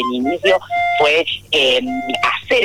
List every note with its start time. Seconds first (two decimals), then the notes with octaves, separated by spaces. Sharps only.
0.01 C6
0.24 F5
0.43 D5
0.47 E5
0.70 F5
1.86 F5